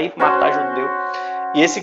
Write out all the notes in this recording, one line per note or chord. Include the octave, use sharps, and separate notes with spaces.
C#4 F#4 C5 C6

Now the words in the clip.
ir matar judeu. E esse